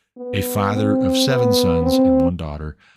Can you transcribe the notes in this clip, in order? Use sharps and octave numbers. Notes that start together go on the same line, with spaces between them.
B3
C4
B3
C4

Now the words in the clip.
a father of seven sons and one daughter